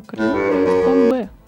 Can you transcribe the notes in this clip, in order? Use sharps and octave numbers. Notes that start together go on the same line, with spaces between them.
A2
G2
F#2
F#2
F#2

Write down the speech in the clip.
координатора есть план Б,